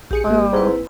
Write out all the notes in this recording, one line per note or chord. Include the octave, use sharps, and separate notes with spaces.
A#1 G4 G#4 C#7
G#1 A#3
G#2 C4 E4 B4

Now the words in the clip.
un,